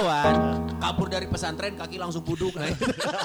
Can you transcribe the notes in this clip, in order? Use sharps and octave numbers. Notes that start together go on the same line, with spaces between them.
E2 A#3 D#5 G5 C#6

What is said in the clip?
Wan. Kabur dari pesantren kaki langsung buduk. Nah,